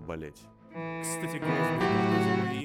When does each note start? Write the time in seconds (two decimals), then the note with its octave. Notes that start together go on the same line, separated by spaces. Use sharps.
0.73 E3
1.42 D#3 E3 B3
1.80 A2 F#3 E4 F#4 G4